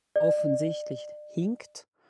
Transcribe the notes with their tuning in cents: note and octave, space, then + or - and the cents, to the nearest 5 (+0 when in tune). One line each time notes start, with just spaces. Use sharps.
D5 +35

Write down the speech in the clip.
offensichtlich hinkt.